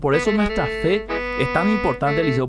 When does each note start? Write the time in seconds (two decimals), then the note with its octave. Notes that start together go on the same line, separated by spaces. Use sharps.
0.13 B3
0.25 A3
0.37 G#3
0.49 A3
1.09 E3 G#3 B3
2.06 A3
2.21 A3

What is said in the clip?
Por eso nuestra fe es tan importante, Eliseo.